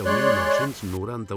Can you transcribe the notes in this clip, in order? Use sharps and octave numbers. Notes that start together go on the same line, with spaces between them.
G#3 C#5 D5 C6 F#6